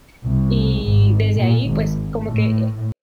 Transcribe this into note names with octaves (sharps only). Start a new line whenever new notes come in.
C2
G#1
A#2
G#1
A2